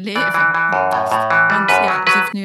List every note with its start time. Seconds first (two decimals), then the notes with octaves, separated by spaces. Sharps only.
0.16 E3 D5
0.34 E3
0.54 E3
0.73 F#2
0.93 A2
1.12 A2
1.30 E3
1.50 G3
1.68 F#2 B4
1.88 F#3
2.07 F#3 B4